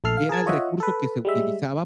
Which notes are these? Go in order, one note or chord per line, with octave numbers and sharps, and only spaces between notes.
A#1 A3 A4 F6 C7
F5
G#4 A#4 A5 G#6
F4 C#5 D#5 E5 F#5
A4 B4
G3 G#3 E5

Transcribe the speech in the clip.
era el recurso que se utilizaba